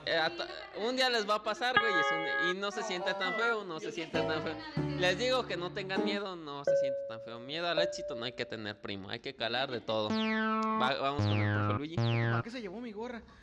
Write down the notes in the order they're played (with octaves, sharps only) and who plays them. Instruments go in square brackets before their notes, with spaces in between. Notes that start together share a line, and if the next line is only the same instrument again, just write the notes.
[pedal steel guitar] G#4 C#5
[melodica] F#4
G3
E5
A#4
[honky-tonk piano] A1 A#4 E5 F#7
D2 D4
G#3 A3 D#4 G#4
[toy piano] C#5
D5
[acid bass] A3
G#2
A#2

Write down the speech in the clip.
Eh, un día les va a pasar, güey, es un- y no se siente tan feo, no se siente tan feo. Les digo que no tengan miedo, no se siente tan feo. Miedo al éxito no hay que tener, primo, hay que calar de todo. Va- vamos con el profe Luigi. Puto, ¿para qué se llevó mi gorra?